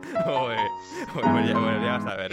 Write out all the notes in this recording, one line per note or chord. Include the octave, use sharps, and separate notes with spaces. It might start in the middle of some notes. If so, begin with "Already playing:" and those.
Already playing: F#2
E5
A5
A#5
G#2 E3 G#3 B3 A#5
C6